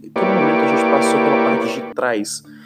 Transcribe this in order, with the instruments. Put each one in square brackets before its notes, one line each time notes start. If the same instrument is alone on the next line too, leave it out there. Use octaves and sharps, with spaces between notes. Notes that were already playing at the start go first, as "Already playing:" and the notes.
[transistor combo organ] A#3 E4 G4 B4 C#5 D5